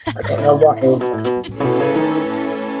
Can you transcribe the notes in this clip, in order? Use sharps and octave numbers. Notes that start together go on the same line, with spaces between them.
A2
G#2
A2
B2
A2
B2
F#2
A2
C#3
B2
C#3
D#3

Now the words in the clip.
I don't know what is.